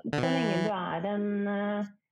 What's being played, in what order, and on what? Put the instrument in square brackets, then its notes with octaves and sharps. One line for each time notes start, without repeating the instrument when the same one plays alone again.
[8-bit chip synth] D3
B2
E3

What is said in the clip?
så, lenge du er en, eh,